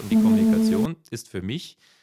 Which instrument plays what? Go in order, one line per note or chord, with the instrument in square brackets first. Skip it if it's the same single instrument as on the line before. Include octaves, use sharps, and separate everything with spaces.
[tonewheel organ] A3